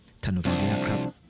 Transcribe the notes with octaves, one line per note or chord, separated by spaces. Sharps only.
C2 F3 C4 D4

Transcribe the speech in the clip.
ท่านผู้ฟังที่รักครับ